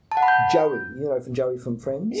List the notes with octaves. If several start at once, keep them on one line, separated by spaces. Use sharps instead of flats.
A5
F#5
B5
G6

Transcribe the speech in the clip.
Joey, you know, from Joey from Friends.